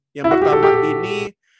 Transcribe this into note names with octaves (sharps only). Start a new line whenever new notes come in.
E4
F#4
G4
A4
G4
G4